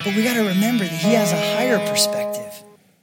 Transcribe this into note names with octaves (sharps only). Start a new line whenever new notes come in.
E3
G#3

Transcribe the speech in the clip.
But we got to remember that He has a higher perspective.